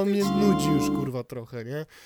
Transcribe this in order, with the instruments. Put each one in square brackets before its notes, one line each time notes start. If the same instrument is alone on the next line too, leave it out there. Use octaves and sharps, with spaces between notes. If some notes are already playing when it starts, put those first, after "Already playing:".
[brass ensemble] D2 D3 [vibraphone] G3 C#4 E4 [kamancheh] F5 C6